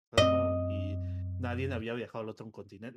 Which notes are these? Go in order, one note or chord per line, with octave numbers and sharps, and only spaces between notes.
F#2 C4 D#5